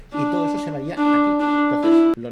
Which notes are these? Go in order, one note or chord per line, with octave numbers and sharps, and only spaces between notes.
D4
D4
D4
E4